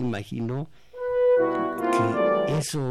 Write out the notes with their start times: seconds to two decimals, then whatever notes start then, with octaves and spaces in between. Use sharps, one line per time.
0.96 B4
1.37 B2 G3 E4 F#4
1.78 A#3 C4 E4 F4
2.14 E3 F#3 G3 A3 D5